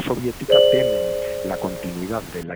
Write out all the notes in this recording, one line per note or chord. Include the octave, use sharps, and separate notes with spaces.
G#4 C5 D5 F#7